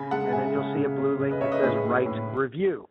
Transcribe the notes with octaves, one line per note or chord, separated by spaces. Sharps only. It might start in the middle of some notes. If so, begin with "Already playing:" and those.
Already playing: C#3 G#5 B5
G#3 F#5 A5
C#3 E5 G#5
C#3
C#3
C#3
C#3
B4 D#5
C#3 C#5 E5
B4 D#5
A2 G#4 B4
A2
A2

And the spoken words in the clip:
and then you'll see a blue link that says write review.